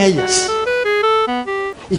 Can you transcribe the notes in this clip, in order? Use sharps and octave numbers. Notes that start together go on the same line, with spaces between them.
F#4
A4
B4
G#4
A4
B3
G4